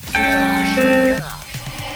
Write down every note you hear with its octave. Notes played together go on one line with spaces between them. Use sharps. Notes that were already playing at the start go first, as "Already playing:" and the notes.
F#3 G#3 C#4 A4 G5
C4